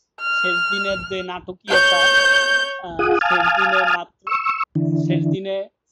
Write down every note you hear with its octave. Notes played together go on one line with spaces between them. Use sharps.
F6
C#5 G6
F4 G#4 F#5 D#6
F5 G#5 A5 D#6 F6
C#6 E6
D3 E3